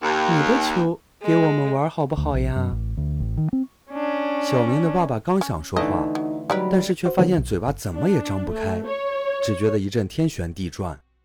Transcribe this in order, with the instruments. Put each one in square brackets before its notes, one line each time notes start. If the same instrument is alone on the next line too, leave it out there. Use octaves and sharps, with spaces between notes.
[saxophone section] D#2
[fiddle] G#3
[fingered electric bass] D2
A#1
F#2
A1
D2
A1
D#3
C4
[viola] C#4 D4
[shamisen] C#4
[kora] D3 E3 A3 [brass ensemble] D#4 [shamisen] D#5
[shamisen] F#3
[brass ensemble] F#3 [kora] G3 [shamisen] D#4 E4 B4
[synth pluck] F#4 C5
D3 D#3 F3 F#3 G#3 B3
B1
G1
[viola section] D4
A3
C#5